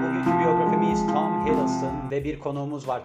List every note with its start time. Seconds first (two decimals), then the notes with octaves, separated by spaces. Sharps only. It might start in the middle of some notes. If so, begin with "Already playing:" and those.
Already playing: C2 C3
0.26 F3
0.66 G#3
1.08 F3
1.49 C3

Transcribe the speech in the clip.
Bugünkü biyografimiz Tom Hiddleston ve bir konuğumuz var.